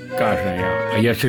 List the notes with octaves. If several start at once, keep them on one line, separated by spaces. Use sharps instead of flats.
C5 F#5
A#4 C#5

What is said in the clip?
kažem ja. A jesi